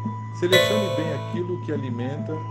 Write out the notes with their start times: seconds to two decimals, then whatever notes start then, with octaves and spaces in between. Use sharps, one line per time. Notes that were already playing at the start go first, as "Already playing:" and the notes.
0.53 A3 B4 C5 D5 C#6 B6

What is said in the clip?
selecione bem aquilo que alimenta